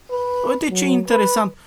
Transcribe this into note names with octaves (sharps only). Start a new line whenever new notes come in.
B4
F#3
B4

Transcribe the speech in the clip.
Uite ce interesant.